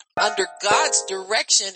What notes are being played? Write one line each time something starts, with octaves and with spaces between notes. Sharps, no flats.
D#5 F5 F#5 A5 D#6
G#4 A#4 C5 D#5 F5 G#5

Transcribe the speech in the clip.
under God's direction,